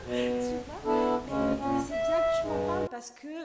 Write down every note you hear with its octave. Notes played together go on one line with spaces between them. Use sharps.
B2
B3 D4 E4 A4
D2 C#3 G#3 C#4
A#2 C#4
E5
G2 G#3